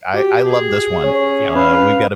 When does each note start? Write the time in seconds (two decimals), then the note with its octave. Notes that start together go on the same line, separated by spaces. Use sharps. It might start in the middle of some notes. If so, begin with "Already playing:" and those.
0.14 F#4 G4
0.49 G#4
1.04 C#4 C#5
1.55 C#4 B4 F5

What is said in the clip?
I I love this one. Yeah, uh, we've got to